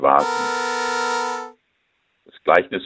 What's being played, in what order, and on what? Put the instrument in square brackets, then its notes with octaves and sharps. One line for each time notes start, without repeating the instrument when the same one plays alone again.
[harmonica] B3 A4 A#4